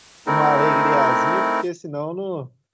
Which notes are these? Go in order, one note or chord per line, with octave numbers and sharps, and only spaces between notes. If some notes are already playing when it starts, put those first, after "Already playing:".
A3 C4 D#4 E4 A#4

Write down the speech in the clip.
uma alegriazinha, porque senão não,